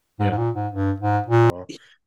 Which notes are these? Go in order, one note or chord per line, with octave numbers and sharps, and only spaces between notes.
G#2
G#2
A#2
G#2
G2
G#2
A#2